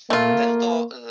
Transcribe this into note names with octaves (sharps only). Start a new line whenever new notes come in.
A3 A#3 F4